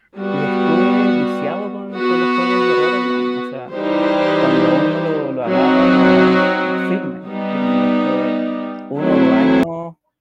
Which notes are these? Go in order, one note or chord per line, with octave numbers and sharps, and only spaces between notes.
G3 B3 F#4
B3 F#4 B4
E3 G3 D#4 G4 C5
F#3 C4 D#4 F#4
G3 B3 D#4
F#3 A3 C4 E4